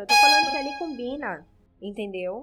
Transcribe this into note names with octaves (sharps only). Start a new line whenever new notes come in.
G#5